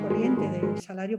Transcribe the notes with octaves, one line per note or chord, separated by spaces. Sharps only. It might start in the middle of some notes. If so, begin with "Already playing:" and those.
Already playing: G#1 G#2 D#3 G#3
G#3
G3
G#1 G#2 D#3 G#3
G#3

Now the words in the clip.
corriente del salario